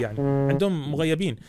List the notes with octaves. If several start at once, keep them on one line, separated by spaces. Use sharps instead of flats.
C#3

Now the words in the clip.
يعني عندهم مغيبين.